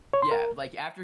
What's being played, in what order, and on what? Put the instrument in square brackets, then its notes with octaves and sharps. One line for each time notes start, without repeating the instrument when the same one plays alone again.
[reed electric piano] C#5
C6
A#4